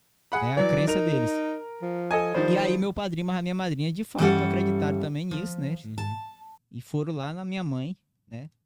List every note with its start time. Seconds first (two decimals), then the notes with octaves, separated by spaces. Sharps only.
0.32 G#4 F#5 B5
0.57 E3 F#3 D5
0.87 D#4 A#4 F7
1.82 F3
2.11 A4 D#5 G#5
2.34 D#3 F3 G3 C5
4.18 G2 E3 G3 C#4 A4 F#5
5.31 F3
5.98 A5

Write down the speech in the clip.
né, a crença deles. E aí meu padrinho, mas a minha madrinha, de fato, acreditaram também nisso, né? Uhum. E foram lá na minha mãe, né?